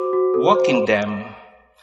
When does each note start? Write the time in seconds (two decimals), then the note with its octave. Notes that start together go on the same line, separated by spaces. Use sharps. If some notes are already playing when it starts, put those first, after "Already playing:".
Already playing: F#4 C5 D6
0.13 F#4
0.34 A4
0.55 C5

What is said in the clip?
walk in them.